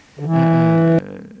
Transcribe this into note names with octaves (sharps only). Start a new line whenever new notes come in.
D3
E3